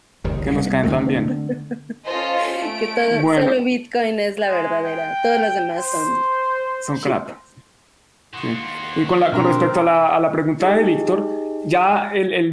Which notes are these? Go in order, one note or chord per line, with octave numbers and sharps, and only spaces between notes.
F#1 C#2 C3 D#3
C2
D3 D#3 A3 C4
C#4 F4 A4 C5 D#5
A3 D7
G#3
G5
C5
D#3 A#3 F#5 C6 C#6
B2 C4 D4 G4 A#4 C5 A#5
D#4 G4 G#4 D#5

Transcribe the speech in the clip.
que nos caen tan bien. Que todo, solo Bitcoin es la verdadera. Todos los demás son. Son crap. Sí. Y con, la, con respecto a la, a la pregunta de Víctor, ya el, el,